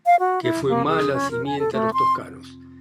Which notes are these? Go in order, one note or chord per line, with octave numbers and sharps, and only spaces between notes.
F5
F#4
E4
A#3
G#4
C#4
A#4
G#5
A4
A3
C6